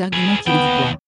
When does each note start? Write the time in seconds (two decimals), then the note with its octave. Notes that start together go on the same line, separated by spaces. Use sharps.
0.13 G#4 B4
0.47 D#2 B3 G5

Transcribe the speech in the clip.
arguments qui ont du poids.